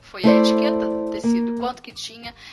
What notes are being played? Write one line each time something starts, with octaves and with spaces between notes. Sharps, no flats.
A3 E4 C5 D5
A#3